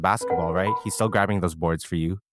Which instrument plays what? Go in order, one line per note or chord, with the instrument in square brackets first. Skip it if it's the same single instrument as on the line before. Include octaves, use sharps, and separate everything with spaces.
[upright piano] B4
[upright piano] A#4 [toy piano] F#5
[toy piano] B5